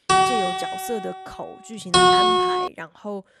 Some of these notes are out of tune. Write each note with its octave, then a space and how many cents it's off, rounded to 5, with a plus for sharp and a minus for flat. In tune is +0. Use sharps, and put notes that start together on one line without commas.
F#4 +40
F#4 -30